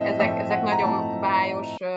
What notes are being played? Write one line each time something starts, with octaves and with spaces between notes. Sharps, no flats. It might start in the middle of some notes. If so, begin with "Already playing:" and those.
Already playing: A2 F3 A3 C4 D#5 E5
A2 F3 A3 C4 E5
F#5
A#5
A2 F3 A3 C4 A5